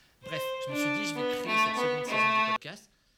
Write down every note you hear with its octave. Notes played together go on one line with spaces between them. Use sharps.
C5
D4
B3
A3
B3
A3